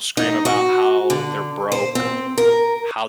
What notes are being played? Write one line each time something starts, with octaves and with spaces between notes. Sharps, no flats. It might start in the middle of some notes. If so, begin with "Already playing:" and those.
D#4
F#4
D3
C5
C4
A#4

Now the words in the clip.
scream about how they're broke, how